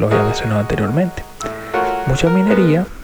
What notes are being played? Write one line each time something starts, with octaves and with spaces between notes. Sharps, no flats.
F#4 G#4 A#4 D#5
A2 E6
A3 F4 F#4 A#4 C#5 F#5
A#4
G#3 A#3 B3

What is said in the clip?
lo había mencionado anteriormente. Mucha minería,